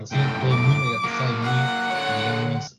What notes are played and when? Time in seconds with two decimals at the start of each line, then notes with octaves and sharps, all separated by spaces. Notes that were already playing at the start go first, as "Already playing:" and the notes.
0.12 F#2 A2 G5
0.50 D6
1.04 F#3 A#3
1.43 F#5
1.90 D3 C#5